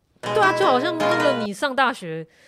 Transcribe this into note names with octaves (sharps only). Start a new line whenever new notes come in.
B2 G#3
E4
B2 G#3
B2 G#3 F4
A#4
B4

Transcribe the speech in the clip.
对啊，就好像那个你上大学，